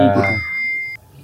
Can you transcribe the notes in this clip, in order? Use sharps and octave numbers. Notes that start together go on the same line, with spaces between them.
C7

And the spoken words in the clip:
gitu.